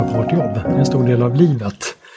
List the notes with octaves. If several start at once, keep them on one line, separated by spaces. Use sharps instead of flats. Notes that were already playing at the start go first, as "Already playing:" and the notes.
Already playing: C#2 B2 F#3 F5
D#5
F5
D#5
C#2 B2 F#3 C#5